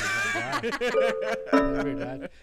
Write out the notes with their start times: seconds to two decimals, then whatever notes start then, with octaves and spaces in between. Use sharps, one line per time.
0.94 A4 C5
1.53 C#4 A4 D5 E5 B5 E6